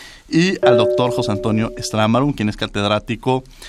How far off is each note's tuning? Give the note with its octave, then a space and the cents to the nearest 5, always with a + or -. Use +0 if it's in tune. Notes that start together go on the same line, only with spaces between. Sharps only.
F#4 +0 D5 +25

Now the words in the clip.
y al doctor José Antonio Estramarum, quien es catedrático